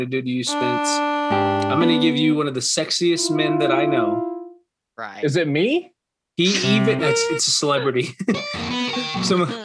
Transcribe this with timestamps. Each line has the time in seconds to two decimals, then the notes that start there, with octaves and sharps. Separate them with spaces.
0.49 D4
1.31 G#2 G4
1.81 B3
3.12 E4 F4
6.62 C3
7.02 A#4
8.35 C#5 D5
8.55 F2 A#3
8.71 B3
8.89 A#4 G5
9.14 A#2 F#3